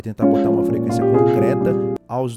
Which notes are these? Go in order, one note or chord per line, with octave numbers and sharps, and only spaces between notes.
G#3 C#4 F4
F3
A#2
A#2 F4
G4
C3 F4 G#4
G3
G3